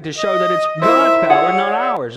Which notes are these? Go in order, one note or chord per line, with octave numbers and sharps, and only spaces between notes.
D#5
E4 A#4 C5 E5
G#4 C#5 D5 F#5
E5